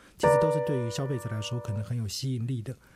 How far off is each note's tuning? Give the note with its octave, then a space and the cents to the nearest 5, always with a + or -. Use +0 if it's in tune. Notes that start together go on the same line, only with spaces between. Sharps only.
B4 -25 D5 +0 A#5 -10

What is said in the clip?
其实都是对于消费者来说可能很有吸引力的。